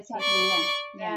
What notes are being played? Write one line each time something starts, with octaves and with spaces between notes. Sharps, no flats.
D5 C#6